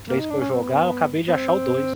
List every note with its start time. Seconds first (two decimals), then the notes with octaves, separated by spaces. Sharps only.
0.09 A#3
0.20 D#4
0.30 D4
0.41 C#4
0.51 C4
0.61 B3
1.28 B3
1.32 C4